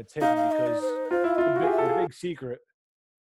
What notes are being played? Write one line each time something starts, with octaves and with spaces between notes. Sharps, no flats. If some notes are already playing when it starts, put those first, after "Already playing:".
D#4 F5
F5
D#5
D5
C5
B4
C5
B4
F4 C5
E4 F5
D#5
F4
E5
F#4 F5
G#4
G4
E5
A4
G#4 F5